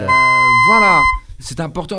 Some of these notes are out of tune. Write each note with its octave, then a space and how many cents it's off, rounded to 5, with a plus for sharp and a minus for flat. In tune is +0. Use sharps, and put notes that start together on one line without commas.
C6 -25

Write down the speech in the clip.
Euh, voilà, c'est important.